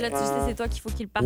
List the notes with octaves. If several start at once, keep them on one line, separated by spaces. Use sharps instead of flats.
C#3